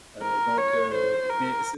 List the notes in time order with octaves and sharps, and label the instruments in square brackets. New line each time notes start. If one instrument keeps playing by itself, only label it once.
[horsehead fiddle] A#4
C#5
C5
A#4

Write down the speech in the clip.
Euh, donc, euh, mais